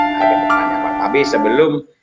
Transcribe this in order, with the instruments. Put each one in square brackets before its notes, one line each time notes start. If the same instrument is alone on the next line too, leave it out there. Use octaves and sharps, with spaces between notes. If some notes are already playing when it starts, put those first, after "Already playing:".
Already playing: [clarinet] D4 [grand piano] F5 A5
[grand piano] E5 G5
D6 F6
[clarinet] D4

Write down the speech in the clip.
ada bertanya Pak. Tapi sebelum